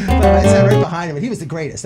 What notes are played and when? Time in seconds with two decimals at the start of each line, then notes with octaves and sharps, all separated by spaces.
0.08 D#2 B3 C4
0.23 G3 F#4
0.44 G2 G3 A3
0.59 B2
0.71 C#4 G#4